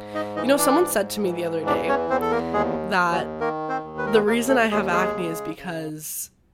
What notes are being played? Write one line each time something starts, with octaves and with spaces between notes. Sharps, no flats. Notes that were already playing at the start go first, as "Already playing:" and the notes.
Already playing: G#2
D#4 D#5
E3 D#4 D#5
D4 D5
G#2
E3
E2 D4 D5
C#4 C#5
E2 C4 C5
A4
A#3 A#4
D#2 G#3 G#4
D#2
F#3 F#4
D#3 A#3 A#4
C4 C5
D#2
B4
A#4
B3 B4
D#2 A#3 A#4
A3 A4
D#2 G#3 G#4
G#3 G#4
C#3
C#3